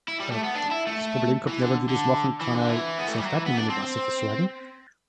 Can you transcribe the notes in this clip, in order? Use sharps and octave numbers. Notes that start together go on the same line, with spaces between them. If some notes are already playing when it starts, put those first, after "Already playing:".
E4
G3
A3
B3
D4
E4
A3
E3
D3
D3
E3
D3
E3
B3
A3
G3
F#3
E3
B3
D4
C4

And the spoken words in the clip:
äh, das Problem gehabt, ja, wenn die das machen, kann er seine Stadt nicht mehr mit Wasser versorgen.